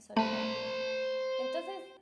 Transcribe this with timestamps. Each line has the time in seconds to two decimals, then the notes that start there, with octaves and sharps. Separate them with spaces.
0.17 A3 C5 B5